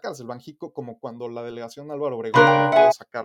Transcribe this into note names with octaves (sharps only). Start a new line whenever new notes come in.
C#3 D4 A#4 B5 C6 F#6
G5
G#4 E5 F#5 G#5